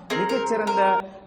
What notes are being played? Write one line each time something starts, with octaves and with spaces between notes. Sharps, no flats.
C4 D#4 G#4 A#4
A#4
A#4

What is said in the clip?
மிகச்சிறந்த